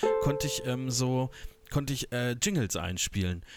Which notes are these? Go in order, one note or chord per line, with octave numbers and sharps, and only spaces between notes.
A4 C5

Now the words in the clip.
konnte ich ähm, so konnte ich äh, Jingles einspielen.